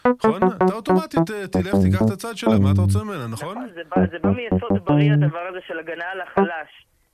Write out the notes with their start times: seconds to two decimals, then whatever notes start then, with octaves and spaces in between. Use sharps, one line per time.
0.05 B3
0.24 A3
0.42 F#3
0.61 F#3
0.89 F#3
1.17 E3
1.55 F#2
1.73 G2
1.81 F#2
1.91 G2
2.01 A2
2.46 A2
2.56 G2
3.96 F#2
4.24 G2
4.52 F#2
4.70 G2
4.89 D3
6.37 G3